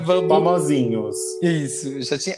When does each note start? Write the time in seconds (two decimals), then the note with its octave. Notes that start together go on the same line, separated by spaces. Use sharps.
0.13 F#4 A4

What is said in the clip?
vamos. Famosinhos. Isso, já tinha.